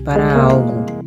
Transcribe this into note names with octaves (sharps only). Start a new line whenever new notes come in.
G#3
A#3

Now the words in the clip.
para algo